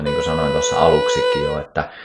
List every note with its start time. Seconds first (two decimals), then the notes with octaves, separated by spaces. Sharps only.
0.07 B4